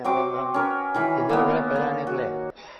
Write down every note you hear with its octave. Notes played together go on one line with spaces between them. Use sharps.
F#3 C4 D6
C#4 A#4 B4
D#3 E3 B5
A#3 B3
A#3
F#4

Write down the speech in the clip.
అనుబంధం. ఇద్దరు కూడా ప్రయాణికులే.